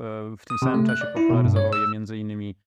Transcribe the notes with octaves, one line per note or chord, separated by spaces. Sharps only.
D#6
C3
A3
F#6
D5
E4
B2
G2
C#5
E6